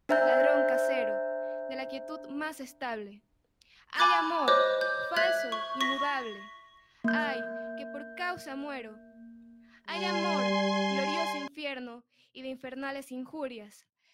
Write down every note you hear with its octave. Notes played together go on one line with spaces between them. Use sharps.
D4 C5 E5 A#5 G6
G#5 B5 D6 F#6 G#6 A6
C5 C#5 D#5 D6 F#6 G6
G6
E5 F#6 G#6 B6 F#7
C#6
C#6 A#6 B6
A#3 G6
G3 G#5 C6